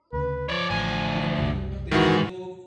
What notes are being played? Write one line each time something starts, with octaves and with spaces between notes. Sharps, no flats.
D2 C#3 B4
F3 C#5 D5
A1 D2 G#5
F#1 C2
G#2 D#3 E3 E4 F#4 G#4